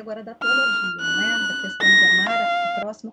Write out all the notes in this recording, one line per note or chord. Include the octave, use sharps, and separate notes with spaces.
F6
F#6
A#6
F5